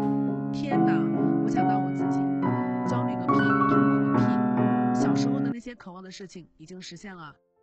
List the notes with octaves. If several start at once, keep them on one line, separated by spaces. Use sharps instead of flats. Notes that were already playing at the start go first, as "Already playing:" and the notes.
Already playing: C#3 G#3 G#5
C#3 G#3
C#3 E3 G#3 F#5
C#3 E3 G#3
C#3 F#3 F#5
C#3 F#3
B2 F#3 B5
B2 F#3
C#3 G#3 C#6
F#6
E6
C#6
C#3 G#3 E6
B2 G#3
B2 G#3
C#3 G#3